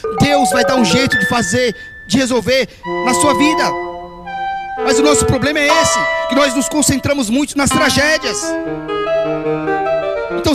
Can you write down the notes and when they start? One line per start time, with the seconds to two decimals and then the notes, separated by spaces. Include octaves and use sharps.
0.04 A4
0.18 G5
0.31 F#5
0.52 C#5
0.64 D#6
0.78 E4
0.91 B4
1.12 A6
2.84 F3 B5
4.26 G5
4.78 B3 A4
5.69 D5 E5 B5
7.71 C4
8.23 G#4
8.42 E4
8.66 D#3
8.88 G#4
9.06 E5
9.25 D#3
9.45 D#3
9.67 G4
9.86 E5
10.02 D5
10.16 A#4
10.30 F3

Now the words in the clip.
Deus vai dar um jeito de fazer, de resolver na sua vida. Mas o nosso problema é esse, que nós nos concentramos muito nas tragédias. Então,